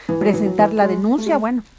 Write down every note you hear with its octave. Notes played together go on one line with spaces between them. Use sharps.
E3
F#3
E3
F#3
E3
G#3
A3
G#3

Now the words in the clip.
presentar la denuncia. Bueno,